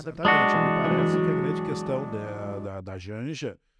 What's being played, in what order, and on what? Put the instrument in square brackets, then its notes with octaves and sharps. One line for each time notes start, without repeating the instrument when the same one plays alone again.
[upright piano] F#3 [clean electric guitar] G#3 D4 F#4
[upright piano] E3
E3
F#3
E3
F#3